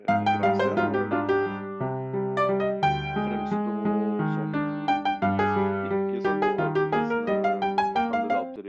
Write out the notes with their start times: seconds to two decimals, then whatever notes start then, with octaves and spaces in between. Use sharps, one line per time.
0.08 G#2 F5
0.26 G5
0.43 G3 F5
0.59 C5
0.77 G#2 F4
0.94 G4
1.11 D4 F4
1.29 G4
1.46 G3
1.80 C3
2.13 G3
2.37 D5
2.49 G3
2.60 D#5
2.82 D2 G5
3.16 G#3
3.51 G#3
3.85 G#3
4.19 D#3
4.53 D4
4.88 D4 G5
5.05 G5
5.22 G2 F5
5.39 G#4
5.56 G3
5.90 G3
6.24 G3 G4
6.42 G#4
6.58 D#3 F4
6.75 G4
6.92 A#3 G#4
7.10 A#4
7.27 G3 D#5
7.44 F5
7.62 G3 G5
7.78 G#5
7.95 A#3 G5
8.13 F5
8.30 C4 F5